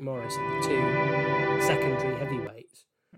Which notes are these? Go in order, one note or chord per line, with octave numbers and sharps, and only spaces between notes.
D2 C#3 E3 G4 B4 D5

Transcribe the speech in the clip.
Morris are the two secondary heavyweights